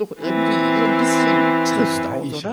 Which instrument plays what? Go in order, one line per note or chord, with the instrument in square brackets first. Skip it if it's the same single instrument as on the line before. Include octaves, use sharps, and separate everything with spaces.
[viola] E3 C4